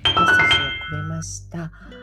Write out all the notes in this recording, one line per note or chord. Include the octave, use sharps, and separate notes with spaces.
G7
E6
F#6
C7
G7